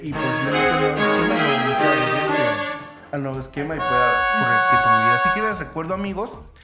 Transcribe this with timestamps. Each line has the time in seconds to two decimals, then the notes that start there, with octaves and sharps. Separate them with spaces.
0.11 D#3 C#5
0.46 C4 G#4 F#5
0.94 D#3 G#3 C#5
1.30 A#3 G#4 E5 G5
1.77 D#3 G4 D#5
2.30 D4 C#5 D5
3.79 C#5 F#5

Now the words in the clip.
Y posiblemente el nuevo esquema no, no sea adherente al, al nuevo esquema y pueda correr tiempo en mi vida. Así que les recuerdo, amigos,